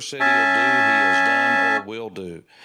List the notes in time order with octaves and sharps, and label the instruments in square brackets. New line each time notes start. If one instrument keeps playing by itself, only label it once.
[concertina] C#4 E5 G#5 A5